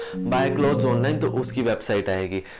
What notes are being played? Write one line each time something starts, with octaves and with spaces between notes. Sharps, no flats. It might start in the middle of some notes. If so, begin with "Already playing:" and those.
Already playing: A#4
F#3 C#4
A#2 F#4
G#4
F3 G#3 C4
A#4
A#2 C5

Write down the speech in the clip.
बाय क्लोथ्स ऑनलाइन तो उसकी वेबसाइट आएगी,